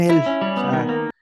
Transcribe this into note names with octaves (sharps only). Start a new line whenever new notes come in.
E4
C#4
G3
B3
D#3
A#3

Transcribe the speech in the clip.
él, o sea,